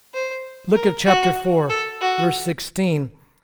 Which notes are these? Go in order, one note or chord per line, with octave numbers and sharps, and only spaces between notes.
C5
A#4
F#4
A4
F#4